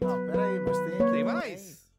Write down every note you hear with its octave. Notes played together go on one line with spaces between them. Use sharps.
F#3 B4
F#3 B4
D#3 B4
A#3 C#5